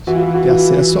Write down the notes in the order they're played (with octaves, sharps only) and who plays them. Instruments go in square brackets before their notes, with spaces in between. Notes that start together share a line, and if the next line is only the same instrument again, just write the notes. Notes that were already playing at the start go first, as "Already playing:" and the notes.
[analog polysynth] E3 [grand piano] F#4
[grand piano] F4
F#4
[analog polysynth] E3 [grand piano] F#4
[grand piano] F4
[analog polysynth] E3